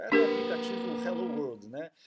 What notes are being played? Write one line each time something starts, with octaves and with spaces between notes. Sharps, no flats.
A#3 D4 G4 A#4 B4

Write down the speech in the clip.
Era um aplicativo Hello World, né?